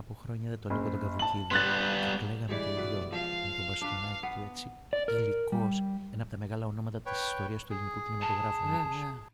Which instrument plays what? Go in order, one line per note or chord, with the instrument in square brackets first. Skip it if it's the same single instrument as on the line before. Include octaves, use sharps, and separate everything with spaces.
[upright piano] F#1
A5 F#7
[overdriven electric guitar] G3 B3 [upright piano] C6 F#6 A6
[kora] E3 G3 G#3 [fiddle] D5
[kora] B2 B4
[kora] F3 [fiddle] F5
[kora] D4 B4
B3
[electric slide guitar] D5
A#4
G3
[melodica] B4 C#5 G5
G#4
[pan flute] A5